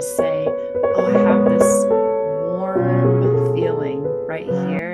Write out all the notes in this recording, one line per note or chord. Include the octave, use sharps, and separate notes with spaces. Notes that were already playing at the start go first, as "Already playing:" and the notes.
Already playing: B4 C#5
C#5
C#5
B4
C#5
B4
C#5
B2 G#3 B3 B4
C#5
B4
C#5
B4
C#5
B4
C#5
B4
A4
B2 F#3 C#4 F4
G#4
G#4
A4
A4
B4
C#3 F#3 B4